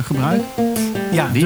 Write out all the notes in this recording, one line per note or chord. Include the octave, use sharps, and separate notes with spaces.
G3
A3
A#3
C4
A#3
A3
G3
F3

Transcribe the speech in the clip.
gebruik? Ja, wind,